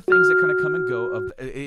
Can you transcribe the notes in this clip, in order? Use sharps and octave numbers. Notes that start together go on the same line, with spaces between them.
F#4 F6